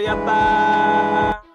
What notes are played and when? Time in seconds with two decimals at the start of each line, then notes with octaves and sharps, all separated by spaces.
0.04 G2 E3 G#3 B4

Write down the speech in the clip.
ya está.